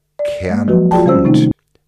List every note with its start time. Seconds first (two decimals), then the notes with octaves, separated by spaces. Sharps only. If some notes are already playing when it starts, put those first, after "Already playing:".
0.19 D5
0.50 G#3 A#3
0.68 F3 F#3 F#4 B4
0.91 F4 F#4 G#4 D5 G5 A5
1.06 G3 C#4 C5 E6
1.25 C3 D#3 A3 C4 D#4